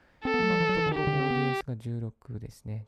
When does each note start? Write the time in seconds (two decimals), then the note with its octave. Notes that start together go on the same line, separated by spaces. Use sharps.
0.24 C4 A4
0.34 B3
0.43 A3
0.51 G3
0.60 E3
0.69 F#3
0.78 E3
0.86 D3
0.95 G4
1.07 D3
1.20 C4
1.30 B3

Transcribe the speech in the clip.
今のところオーディエンスが16ですね。